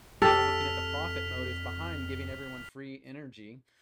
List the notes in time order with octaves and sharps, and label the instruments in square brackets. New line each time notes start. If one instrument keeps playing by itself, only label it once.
[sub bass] F2 [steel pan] G4 [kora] A4 [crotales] F6 B6 F7